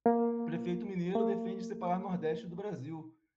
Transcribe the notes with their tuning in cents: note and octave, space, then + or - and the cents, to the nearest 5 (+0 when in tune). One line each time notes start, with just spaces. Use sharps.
A#3 +5
A#3 -35